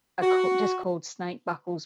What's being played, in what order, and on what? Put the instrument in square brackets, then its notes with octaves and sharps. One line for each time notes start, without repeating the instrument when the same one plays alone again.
[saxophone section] F#4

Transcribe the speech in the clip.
are ca- just called snake buckles.